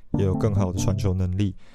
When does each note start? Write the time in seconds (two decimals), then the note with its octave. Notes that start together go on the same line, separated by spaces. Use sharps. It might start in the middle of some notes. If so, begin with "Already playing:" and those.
0.14 D3 A#3 D4
0.34 A3 C4
0.46 F#2
0.56 G3 A#3
0.77 C3 A#3 D4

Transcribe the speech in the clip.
也有更好的传球能力，